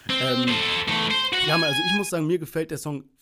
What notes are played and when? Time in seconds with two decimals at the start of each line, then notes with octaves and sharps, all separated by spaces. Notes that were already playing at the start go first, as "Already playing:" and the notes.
0.10 C4
0.48 A4 C5
0.88 E2 A3
1.11 C5
1.33 F#4 F#5
1.49 G#5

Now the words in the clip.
Ähm, ja, man, also ich muss sagen, mir gefällt der Song